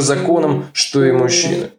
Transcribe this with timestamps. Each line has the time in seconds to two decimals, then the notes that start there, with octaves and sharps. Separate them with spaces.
0.16 F#3
1.00 F3
1.43 E3
1.51 F3